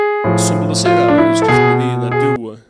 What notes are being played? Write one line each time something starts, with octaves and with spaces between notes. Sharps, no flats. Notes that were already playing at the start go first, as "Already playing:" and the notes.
Already playing: G#4
A2 F3
F4
D4
E4
A4
B2 G#4
G#4